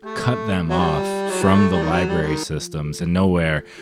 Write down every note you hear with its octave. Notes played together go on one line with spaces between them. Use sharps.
A3
F#3
G3
F#3
G3
A3
G3
D#3
F#3
G3
D3
D#3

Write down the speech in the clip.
cut them off from the library systems, and nowhere